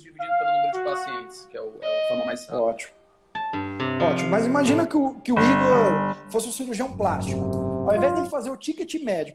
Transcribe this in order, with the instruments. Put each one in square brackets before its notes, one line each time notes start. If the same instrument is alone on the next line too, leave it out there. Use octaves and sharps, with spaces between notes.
[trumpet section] F5
F#4
[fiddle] D#5
[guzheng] A5
G2
C3
F3
F5
A2
[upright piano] G1
G1
[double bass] F#1 G#2
[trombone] C3
F4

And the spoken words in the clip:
e dividindo pelo número de pacientes, que é, o, é a forma mais rápida. Ótimo. Ótimo. Mas imagina que o, que o Igor fosse um cirurgião plástico. Ao invés dele fazer o ticket médio.